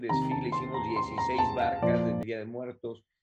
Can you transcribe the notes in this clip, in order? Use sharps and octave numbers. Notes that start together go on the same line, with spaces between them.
C3 D#3 A#5
A5
C6
A#5
C6
A#5
A5
F5
A#2 F3 D5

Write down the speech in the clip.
desfile, hicimos 16 barcas del Día de Muertos,